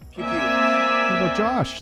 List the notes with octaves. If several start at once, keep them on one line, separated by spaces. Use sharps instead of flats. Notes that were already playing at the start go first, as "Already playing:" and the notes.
A#3 C4 D5 E5 G#5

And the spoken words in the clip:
Pew pew. What about Josh?